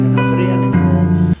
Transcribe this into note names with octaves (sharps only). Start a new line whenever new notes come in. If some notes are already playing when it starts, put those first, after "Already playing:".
Already playing: B2 G3 C4
B4
F#2 D3 F3